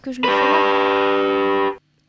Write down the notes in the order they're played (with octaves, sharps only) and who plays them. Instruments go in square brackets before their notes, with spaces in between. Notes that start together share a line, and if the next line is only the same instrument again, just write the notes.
[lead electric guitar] G4 B4